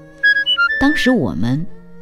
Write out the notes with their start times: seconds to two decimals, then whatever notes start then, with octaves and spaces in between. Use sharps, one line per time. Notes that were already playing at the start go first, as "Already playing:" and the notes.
0.23 G#6
0.35 G#6
0.46 F#7
0.57 F6
0.69 A6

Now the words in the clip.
当时我们，